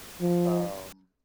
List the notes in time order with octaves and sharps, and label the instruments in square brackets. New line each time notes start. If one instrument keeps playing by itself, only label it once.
[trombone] F3